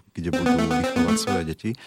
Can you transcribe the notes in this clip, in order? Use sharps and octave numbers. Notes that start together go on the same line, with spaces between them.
C4
B3
A3
B3
C4
B3
A3
B3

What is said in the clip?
kde budú vychovať svoje deti,